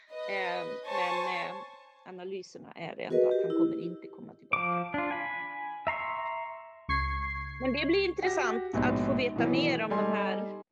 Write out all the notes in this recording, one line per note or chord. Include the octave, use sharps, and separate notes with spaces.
B4 D#5
C5 C#5 G#5 A5 C#6
F#4 G#4 A#4 B4 D#5
G4
E4
F3 D6
D4 F4
G#5 B5
E5 A#5 C6 C#6
C#2 C#6 G#6 C7
F#4 G4 A#6
A#1 G#2 B2
B2 D#3 E3 F#3
G3 D#4 A4 G#5 C6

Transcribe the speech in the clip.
Eh, men eh, analyserna är ändå att han kommer inte komma tillbaka. Men det blir intressant att få veta mer om de här.